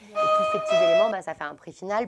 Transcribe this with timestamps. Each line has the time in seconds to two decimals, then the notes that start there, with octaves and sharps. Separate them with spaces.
0.16 D#5
0.69 E5